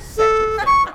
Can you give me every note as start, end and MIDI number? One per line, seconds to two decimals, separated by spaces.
0.17 0.56 69
0.67 0.83 85